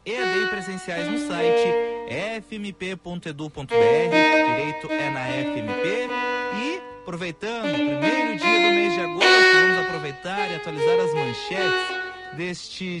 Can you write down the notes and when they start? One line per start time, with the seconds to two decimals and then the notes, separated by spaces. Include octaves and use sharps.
0.18 F#4
0.97 D4
1.36 A#3
3.71 A#3
4.11 D#4
4.89 D#4
5.28 D4
5.68 B3
6.07 B3
7.63 D4
8.02 D#4
8.42 F4
9.21 F#4
10.37 G#4
10.78 A#4
11.16 G#4
11.56 F#4